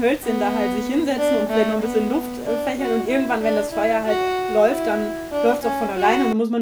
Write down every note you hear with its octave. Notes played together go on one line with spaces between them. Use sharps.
B3
D4
A3
B3
D4
F#4
E4
D4
E4
F#4
E4
D4
C#4
F#4